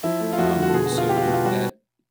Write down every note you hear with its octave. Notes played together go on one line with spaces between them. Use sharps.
F3 E4
A3
F4
F2 F#4
F#4
D3
F#4
A4
B2 G#4
F#4
B2
F4
G#3 G4
F4
F#4
B2
F4
G3 F#4